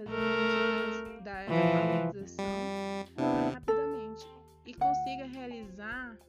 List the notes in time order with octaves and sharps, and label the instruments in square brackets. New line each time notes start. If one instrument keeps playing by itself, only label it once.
[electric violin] A3 A#4
[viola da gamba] E3 F3
[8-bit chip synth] G3
[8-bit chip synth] C3 [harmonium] B3 D4 E4
[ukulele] A4
F#5